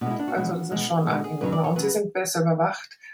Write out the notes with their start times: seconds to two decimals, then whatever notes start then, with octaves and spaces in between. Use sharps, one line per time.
0.01 B2 D4
0.06 G#3 E4
0.19 D4
0.28 F#4
0.37 B2 G#3
0.72 B2 G#3
1.06 B2 G#3 F#4
1.24 G#4
1.41 F#2 C#3 F#3 B4
1.52 D5
1.64 C#5
1.76 C#3 F#3 B4